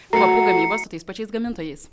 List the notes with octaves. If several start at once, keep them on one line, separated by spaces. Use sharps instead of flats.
A3 F#4 A#5 C7 C#7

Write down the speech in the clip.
kvapų gamybą su tais pačiais gamintojais.